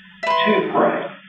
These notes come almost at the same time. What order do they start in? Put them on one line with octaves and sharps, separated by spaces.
E5 B4 C6